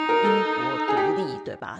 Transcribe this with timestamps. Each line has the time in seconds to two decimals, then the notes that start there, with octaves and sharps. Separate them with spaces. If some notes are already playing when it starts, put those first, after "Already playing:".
Already playing: D#4
0.09 A#4
0.25 A4
0.88 G#4
0.97 G4